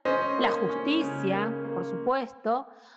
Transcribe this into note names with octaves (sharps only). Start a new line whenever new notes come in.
C#4 C5 D#5
A#3
C#4
C#3
A#3
A#3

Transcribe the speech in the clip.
la justicia, por supuesto,